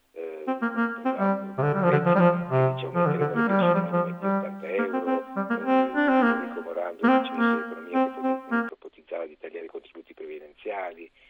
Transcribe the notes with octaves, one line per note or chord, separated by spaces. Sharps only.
C4
A#3
A#3
C4
G3
C3
D3
G3
F3
D3
F3
G3
F3
C3
F3
D3
D3
A#3
G3
F3
G3
F3
G3
A#3
C4
C4
G3
A#3
C4
D4
C4
A#3
A#3
C4
A#3
C4
C4
A#3